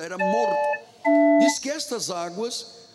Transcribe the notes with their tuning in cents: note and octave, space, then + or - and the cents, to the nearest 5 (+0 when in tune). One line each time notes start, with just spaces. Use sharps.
D5 +0 A5 -45
D4 +0 E5 +20